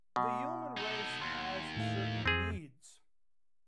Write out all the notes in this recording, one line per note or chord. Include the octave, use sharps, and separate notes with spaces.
B2
D#4 A4
D#2 C6
A2 A3 F5
F2 C4 G#4